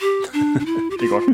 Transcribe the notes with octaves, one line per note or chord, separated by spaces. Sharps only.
G4
D4
D4
E4
G4
F4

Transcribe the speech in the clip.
det er godt.